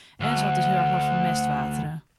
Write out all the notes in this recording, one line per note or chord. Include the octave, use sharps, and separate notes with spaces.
D2 F#5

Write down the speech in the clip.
En ze had dus heel erg last van mestwateren.